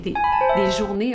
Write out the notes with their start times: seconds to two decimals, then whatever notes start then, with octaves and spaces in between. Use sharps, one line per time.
0.15 G#5
0.24 B5
0.32 A5
0.41 C5
0.49 E5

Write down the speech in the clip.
des, des journées